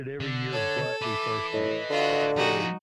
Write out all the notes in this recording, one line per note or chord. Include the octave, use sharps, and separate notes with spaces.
D3
A4 C#5
B4 E5 D6
A2 D#5
D3 F4 F#4
F3 D#4 F#4 G4 G#5